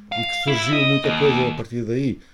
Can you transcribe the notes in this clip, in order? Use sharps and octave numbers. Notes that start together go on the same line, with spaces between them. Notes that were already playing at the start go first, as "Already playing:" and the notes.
F5
E4
D#5
D#2